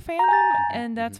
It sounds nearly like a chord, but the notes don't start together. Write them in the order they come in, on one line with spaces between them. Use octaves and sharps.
A#5 G6 G#5 A6